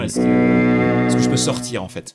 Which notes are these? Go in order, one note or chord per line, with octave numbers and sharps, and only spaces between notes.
B1 B2